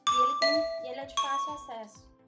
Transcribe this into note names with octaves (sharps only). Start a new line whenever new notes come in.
D6
E5
C#6